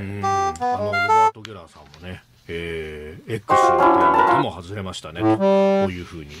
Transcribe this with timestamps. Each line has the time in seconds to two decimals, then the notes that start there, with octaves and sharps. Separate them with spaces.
0.23 G4
0.60 B3
0.78 G#3
0.93 F5
1.09 A4
3.49 F#4 G4 C5 D#5
3.62 F4
3.78 F#3 C#4 D4 E4
4.01 B4 C#5 E5
4.14 A#4 B4 A5
4.27 E4 F4 F#5
5.18 A2
5.38 G3